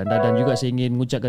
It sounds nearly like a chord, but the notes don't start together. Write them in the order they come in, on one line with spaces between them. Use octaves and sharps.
E5 F#5 B4 C#5